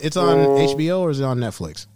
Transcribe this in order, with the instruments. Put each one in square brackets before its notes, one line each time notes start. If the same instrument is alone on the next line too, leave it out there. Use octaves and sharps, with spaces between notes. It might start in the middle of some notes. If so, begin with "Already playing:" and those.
[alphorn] C#3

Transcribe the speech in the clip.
It's on HBO or is it on Netflix?